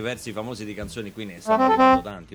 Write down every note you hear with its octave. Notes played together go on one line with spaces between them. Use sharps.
A3
C4
A4
C4